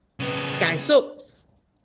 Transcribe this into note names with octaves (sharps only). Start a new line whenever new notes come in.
C#3 B3